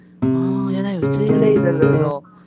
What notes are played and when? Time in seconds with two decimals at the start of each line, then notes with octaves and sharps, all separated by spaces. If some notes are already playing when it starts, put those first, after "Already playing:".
0.22 C3
1.02 C#3
1.29 C3 D#3
1.56 C#3
1.82 C#3
1.93 D#3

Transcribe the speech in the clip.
哦，原来有这一类的人哦，嗯、